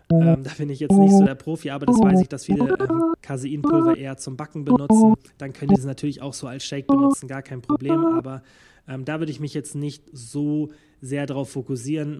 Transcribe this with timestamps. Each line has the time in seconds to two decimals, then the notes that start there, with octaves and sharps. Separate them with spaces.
0.10 E3
0.90 G3
1.88 B3
1.96 A3
2.02 G3
2.10 F#3
2.50 G3
2.61 B3
2.70 F#4
2.80 G4
2.90 E4
3.64 D4
3.70 E4
4.70 B3
4.90 A3
5.69 G3
6.89 C#4
7.70 D4
7.89 E4